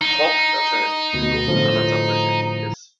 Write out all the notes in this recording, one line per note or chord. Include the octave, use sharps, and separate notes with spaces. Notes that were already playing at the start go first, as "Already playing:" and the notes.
D#4
D2 B2
A2 D3 F3